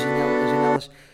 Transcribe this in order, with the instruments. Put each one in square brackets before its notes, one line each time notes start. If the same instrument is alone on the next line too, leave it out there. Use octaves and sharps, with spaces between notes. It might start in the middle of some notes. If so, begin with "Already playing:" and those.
Already playing: [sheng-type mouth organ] B3 D4 F#4 A4 B4